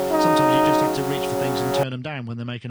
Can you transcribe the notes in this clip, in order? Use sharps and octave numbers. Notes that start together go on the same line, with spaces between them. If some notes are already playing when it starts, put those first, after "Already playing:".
Already playing: C#3 F#3
D#4
C#4